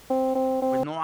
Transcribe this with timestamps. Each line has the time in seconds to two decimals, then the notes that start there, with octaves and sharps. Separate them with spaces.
0.10 C4
0.35 C4
0.62 C4